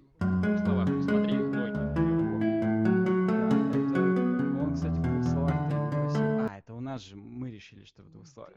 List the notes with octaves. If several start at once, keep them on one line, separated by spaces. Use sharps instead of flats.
F#2
G#3
F#2
C#3
G#3
C#3
G#3
D2
E3
A2
E4
A2
F#3
F#3
A3
C#3
C#3
F#3
B3
C#3
E2
E2
B2
E2
D3
D3
D3
A3